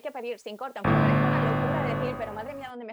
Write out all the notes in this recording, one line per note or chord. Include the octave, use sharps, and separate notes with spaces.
G1 A2